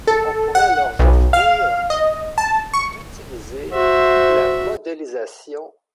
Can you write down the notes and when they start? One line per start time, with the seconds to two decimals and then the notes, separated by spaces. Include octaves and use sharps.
0.07 A4
0.55 F#5
0.99 B1
1.33 F5
1.90 D#5
2.38 A5
2.74 C#6
3.72 F#4 C5 E5